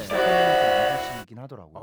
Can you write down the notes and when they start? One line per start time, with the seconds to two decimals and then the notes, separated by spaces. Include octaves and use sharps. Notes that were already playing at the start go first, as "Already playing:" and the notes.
0.11 E4 F#4 C5 D5